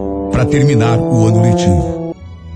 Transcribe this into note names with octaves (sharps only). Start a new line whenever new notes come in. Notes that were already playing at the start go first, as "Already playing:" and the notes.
Already playing: G2
D3
E3
F3
E3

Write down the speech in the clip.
para terminar o ano letivo.